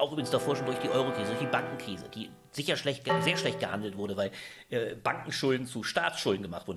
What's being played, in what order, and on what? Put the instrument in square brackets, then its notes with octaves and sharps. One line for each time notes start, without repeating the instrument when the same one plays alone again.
[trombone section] F#2 E3 B3 G4
[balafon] E3 G4 C#5 A5